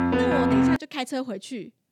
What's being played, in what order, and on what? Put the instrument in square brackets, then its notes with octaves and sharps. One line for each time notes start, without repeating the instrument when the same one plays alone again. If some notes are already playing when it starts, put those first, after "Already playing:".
Already playing: [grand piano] F2
B3
F2
C3